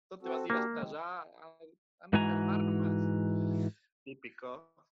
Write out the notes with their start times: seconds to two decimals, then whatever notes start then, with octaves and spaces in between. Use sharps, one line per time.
0.23 C4 F#4 A4
0.50 A#3 D4 F#4 G4
0.70 D#3 G#3
2.13 G#2 E3 G#3 F#4 G#5 A#5